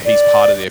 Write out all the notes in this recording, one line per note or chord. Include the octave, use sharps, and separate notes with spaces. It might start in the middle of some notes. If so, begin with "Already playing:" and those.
D5